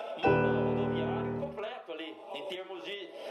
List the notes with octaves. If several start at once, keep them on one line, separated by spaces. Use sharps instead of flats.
D#1 D4 B4 G5 E7